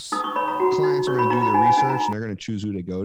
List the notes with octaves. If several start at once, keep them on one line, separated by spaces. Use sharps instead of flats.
D#4 D#6
C#6
C#5 B5
A#5
F#4
D#4
C#5 C#6
B5
D#4 A#5
B5
D#4 G#5
G#5
D#4 G#5
A#5